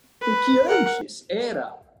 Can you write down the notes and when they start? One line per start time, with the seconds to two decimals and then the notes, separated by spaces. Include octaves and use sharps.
0.21 B4
0.68 A#4 F#5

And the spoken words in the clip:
O que antes era